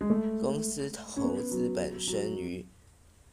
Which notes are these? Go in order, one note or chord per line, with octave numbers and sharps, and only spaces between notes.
G#3
A3
C#4
B3
F#3
F#3